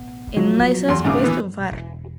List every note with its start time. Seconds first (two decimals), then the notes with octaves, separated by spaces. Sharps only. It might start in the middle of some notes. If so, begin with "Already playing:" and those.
0.36 F3 F#3
0.88 E2 C6
1.04 A#1 G#2 C#3 D6
1.24 E3 B3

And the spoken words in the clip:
en una de esas puedes triunfar.